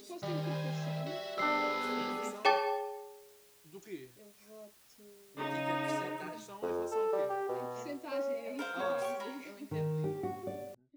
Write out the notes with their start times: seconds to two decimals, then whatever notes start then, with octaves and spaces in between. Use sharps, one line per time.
0.22 D#3 G3 C5 G#5
0.67 E5
1.07 F#4
1.38 G3 B3 D4 G#4 A#4 C5 E6 C7
2.45 G#4 C#5 G5 A5 D6 A6
5.37 C#3 D#4
6.62 F2
6.91 A4
7.13 G3
7.30 G4
7.49 B2
8.12 C#4
8.59 A#4 C5 F5
8.80 C#5
9.02 G4 C#6
9.20 A#4 B5
9.71 D#3
10.04 G4
10.23 F#4
10.47 D5